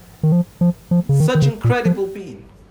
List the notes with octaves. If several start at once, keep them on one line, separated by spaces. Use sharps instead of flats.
D#3
F3
F3
F3
C#3
D#3
D#3
C#3
A#2
F3